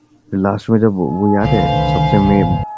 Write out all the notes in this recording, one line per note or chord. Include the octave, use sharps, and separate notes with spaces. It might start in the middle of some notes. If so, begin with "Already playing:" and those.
C2 D3 A3 B4 C5 F5
D#3 D4
D#1 G#1 F#2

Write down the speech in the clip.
लास्ट में जब वो याद है सबसे में